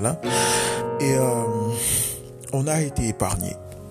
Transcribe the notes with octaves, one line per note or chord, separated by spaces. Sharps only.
B2 F#3 A#3 A5